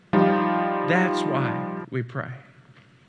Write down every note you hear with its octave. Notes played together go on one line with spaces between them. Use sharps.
F3 G3 D#4 F4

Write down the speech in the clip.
That's why we pray.